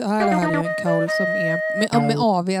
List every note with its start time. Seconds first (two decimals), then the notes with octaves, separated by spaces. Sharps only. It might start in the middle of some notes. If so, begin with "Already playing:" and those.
0.20 G4 F5
0.32 D#4
0.42 D#4 D#5
0.54 D4
0.64 D#5
0.85 D5
1.07 D#5
1.92 D3 F5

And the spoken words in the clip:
är det här ju en kaul som är med, ja, med aviga